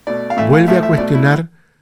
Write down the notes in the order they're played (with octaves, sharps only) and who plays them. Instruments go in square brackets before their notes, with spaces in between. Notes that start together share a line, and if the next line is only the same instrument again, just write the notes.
[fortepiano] B2 A3 D5
F5
A2 E3 A3 E5
F5
A2 F3 A3 E5
E5
B2 A3 D5
E4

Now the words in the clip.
vuelve a cuestionar